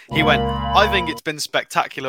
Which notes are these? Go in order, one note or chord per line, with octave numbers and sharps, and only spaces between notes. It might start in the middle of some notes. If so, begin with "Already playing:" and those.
C#2 A#2 F5 B5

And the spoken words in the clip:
He yeah. went, I think it's been spectacular.